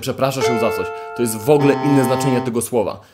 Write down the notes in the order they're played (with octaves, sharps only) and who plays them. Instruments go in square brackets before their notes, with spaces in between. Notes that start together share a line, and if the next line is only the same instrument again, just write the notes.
[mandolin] A4 F5
[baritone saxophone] C3